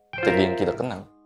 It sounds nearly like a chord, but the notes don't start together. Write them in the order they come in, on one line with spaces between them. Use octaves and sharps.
G5 C5 F4 A#4 E5